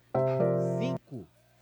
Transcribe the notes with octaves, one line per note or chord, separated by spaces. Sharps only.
C3 C5 E5
F3 A#4 D5